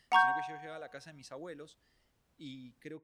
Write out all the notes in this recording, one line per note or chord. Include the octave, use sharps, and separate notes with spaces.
F#5 A#5 C#6 G6